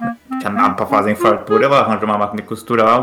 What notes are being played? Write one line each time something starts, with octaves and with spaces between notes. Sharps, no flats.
A#3
C4
A#3
C4
C#4
F4
G#4